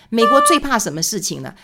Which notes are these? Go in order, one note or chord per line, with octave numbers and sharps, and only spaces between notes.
D5